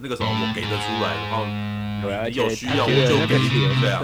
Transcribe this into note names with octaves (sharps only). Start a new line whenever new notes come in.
A2
G#2
A2
C#3
A2
C3
C#3
C3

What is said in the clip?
那个时候我给得出来，然后你有需要我就给你这样。